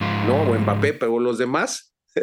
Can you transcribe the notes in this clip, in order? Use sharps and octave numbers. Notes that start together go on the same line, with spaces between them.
G#2 F3 F4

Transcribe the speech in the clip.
¿no? O Mbappé, pero los demás